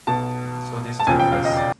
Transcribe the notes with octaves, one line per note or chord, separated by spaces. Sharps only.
B1 B2 A5
A5
E1 D#2 C#3 F3 G#5
G5
F5
D#5
D5